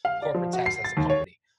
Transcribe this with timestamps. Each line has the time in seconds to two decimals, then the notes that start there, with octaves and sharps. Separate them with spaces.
0.05 F5
0.22 D5
0.35 F3
0.53 F#4
0.66 C7
0.85 A6
0.97 D#2
1.10 C#5